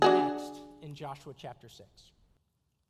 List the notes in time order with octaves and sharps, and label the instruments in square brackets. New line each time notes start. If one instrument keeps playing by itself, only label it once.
[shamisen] D4 F#4 G#4